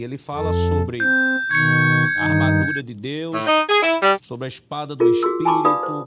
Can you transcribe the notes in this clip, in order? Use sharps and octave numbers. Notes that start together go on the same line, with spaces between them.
F2 A4
C4 G6
B2 D#3 C#6 G#6 C#7
G2 D#3 D#4
A2
D#4
G#4
E4
G3
F4 G#4 A#4
F#4 G#4 C6 E6
G#5 A5 B5 C#6 D6
G4 B4 D5 F5 B5 D#6
C5